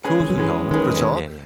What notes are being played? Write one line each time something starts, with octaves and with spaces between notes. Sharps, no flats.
G#3 C#4 G#4 B4
E3
F#3
E3 G#3 C#4 G#4 B4
D#3 G#3 C#4 G#4 B4